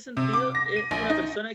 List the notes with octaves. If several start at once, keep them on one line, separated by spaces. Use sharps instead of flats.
C3
D6
A#6
D#7
A#1
D#4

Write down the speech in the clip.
sentido es una persona